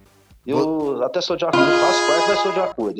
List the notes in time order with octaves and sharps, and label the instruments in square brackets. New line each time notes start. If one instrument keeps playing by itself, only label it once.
[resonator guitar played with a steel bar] F4 [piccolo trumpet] G#4 [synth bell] D#5 B5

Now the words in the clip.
Eu até sou de acordo, não faço parte, mas sou de acordo.